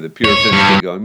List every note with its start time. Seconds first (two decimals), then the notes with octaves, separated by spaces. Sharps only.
0.25 C#5
0.52 G2